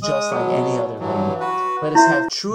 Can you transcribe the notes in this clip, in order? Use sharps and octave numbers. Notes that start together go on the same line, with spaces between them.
G#3 D#6
B2 F#3 G#4
G2 E3 F#3
F#4 B4
E4 C5 E5